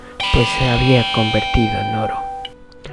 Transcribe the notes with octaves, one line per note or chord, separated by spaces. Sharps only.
G5 B5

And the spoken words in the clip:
pues se había convertido en oro.